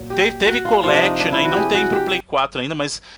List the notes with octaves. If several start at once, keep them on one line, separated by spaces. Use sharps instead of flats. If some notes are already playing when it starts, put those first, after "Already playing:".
Already playing: A#2 F#3
G4
F#4
F4
C3 F3 F4
D4
D#4
D4
E4
F#4
G4 G#4
F#4
G4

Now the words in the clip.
Teve, teve Collection aí, não tem pro Play 4 ainda, mas